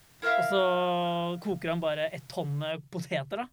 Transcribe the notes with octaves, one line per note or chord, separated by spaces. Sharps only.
E4 A#4 B4 E5 F5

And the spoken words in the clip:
Og så koker han bare et tonn med poteter, da.